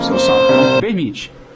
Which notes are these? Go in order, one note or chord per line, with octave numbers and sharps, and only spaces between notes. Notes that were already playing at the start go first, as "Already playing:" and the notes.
Already playing: F2 C#3 F3 A#3 F4
C5
C2 C3 G3